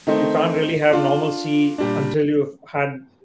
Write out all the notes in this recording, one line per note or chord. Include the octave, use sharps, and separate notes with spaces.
D#3 A3 C4 D#4
D4 F4
A#2 G3 D4